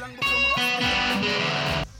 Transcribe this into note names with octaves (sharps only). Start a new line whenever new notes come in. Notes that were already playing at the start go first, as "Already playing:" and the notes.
C#5
B3
G3 B3
G#3 D5
E2 D3